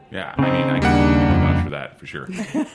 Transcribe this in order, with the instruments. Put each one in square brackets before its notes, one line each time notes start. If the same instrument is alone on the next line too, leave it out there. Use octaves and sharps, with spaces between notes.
[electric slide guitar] C#3 D#4 [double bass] C4
[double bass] D#2 D4 [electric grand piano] G3 A#3 F#5
[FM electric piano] F2 F3